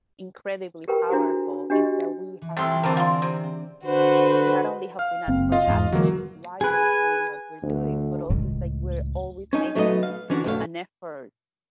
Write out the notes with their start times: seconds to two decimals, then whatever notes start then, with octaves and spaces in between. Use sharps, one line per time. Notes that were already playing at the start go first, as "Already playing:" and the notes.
0.88 G4 A#4 B4 G5 B5
1.09 D4 E4 F#4 G#4 C5
1.70 D4 F#4 G4 D#5
2.42 E3
2.57 C2 A3 C6 E6 A6
2.83 D3 E3 C4 G#4 A#4 D5 A5
2.97 F4 C6
3.22 C3
3.44 C4
3.85 D3 F#4 B4 C5
4.99 F5 F6
5.28 F#1 A#3 C4
5.52 F4 D#5 F5
5.67 E2 G#2
5.92 D3 E3 F#3 G#3 A#3
6.61 G#4 B4 G#5
7.62 D2
8.30 C#2 A2
9.53 C#4 D#4 G#5
9.75 F#3 A3 B3 B4 D#5
10.03 F5
10.30 E3 C#4 D4 F#4
10.44 B1 G2 A3 C#5 F5